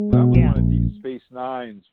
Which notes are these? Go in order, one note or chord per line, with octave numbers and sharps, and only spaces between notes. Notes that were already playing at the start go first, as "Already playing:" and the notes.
Already playing: G#3
B2
A#1
A#1